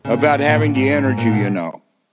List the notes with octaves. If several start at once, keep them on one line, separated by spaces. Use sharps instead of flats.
C#3
A#2
A#2
A#2
B2
A#2
G#2
G#2
G#2
A#2
B2